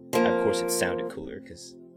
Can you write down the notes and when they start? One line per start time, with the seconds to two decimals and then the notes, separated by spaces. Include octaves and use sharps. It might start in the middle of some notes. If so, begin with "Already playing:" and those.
0.13 F3 A#3